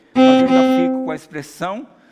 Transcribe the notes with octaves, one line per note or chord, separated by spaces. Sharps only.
C4
C4